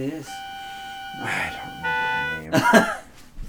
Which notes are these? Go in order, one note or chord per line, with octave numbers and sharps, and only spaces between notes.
G5 F#6
B4 A5